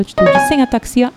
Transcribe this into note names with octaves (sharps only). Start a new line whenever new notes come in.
D#5
C#5
G#5